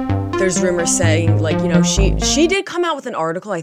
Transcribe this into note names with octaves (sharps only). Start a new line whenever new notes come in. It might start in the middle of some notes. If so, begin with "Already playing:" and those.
Already playing: C4
G2
F4
G3
C4
G#2
G#2
F3
F3
G#1
A#3